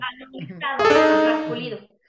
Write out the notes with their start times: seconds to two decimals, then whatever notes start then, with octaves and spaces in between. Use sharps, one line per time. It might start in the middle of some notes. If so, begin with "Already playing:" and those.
0.79 G#4
0.85 A4
0.90 D4
0.95 D#4